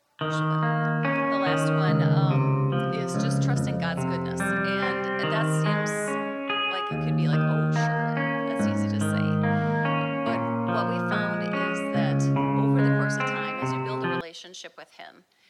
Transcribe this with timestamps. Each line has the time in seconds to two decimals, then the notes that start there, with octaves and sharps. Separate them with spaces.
0.21 D#3
0.63 A#3
1.05 C#4
1.47 D#3
1.88 C#2
2.31 C3
2.72 F3
3.14 C#2
3.56 F2
3.97 C3
4.40 G3
4.83 C4
5.23 D#3
5.66 G#3
6.08 C#4
6.50 G#4
6.91 D#2
7.33 D#3
7.76 A#3
8.17 C#4
8.60 G#2
9.01 D#3
9.43 A#3
9.85 C#4
10.27 A#2
10.68 F3
11.11 G#3
11.53 C#4
11.95 C#2
12.36 C#3
12.79 G#3
13.20 C4
13.62 C3
14.04 F3